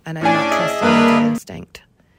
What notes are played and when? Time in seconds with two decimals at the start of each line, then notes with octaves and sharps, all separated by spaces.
0.21 A2 C#4 D4 G#5
0.51 G#4 D#5 E5
0.82 G2 A#3 D4 A#4 B4